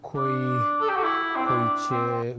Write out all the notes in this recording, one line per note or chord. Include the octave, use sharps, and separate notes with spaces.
D4
A4
G4
F#4
E4
C4
D4
C4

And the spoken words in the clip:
koji, koji, će,